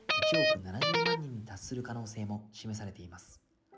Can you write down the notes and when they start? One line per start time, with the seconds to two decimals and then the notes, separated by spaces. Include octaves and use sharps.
0.11 D#5
0.23 D#5
0.35 D#5
0.83 D5
0.95 A#4
1.06 A#4